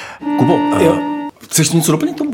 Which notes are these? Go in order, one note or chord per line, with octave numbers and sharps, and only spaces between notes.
D4 A#5